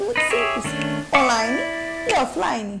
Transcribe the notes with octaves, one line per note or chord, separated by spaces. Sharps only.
D#4 B4
G4 G#4 C#5 E5
D#3 A3 C#4 D4
E5 F#5 C#6 D6
E4 D5